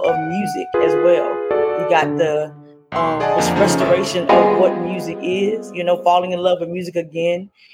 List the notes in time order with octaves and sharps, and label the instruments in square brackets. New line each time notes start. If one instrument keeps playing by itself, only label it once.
[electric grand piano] F#5 D7
F4 G#4 B4
F#4 A4 D5
D3
B1 C6
G#4 D5 D#5 F#5 G#5 A5
F2 D3 F3 A#3
C#3 F3 A3 C#4 D#4
G#1 C#3 A4 E5 C#6
[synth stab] G3 G#3 B3 C4 F4 G#4